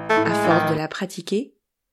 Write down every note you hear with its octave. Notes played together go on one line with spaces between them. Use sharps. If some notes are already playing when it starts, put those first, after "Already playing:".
Already playing: A1
A3
A2
A3
G#3
A1
D#3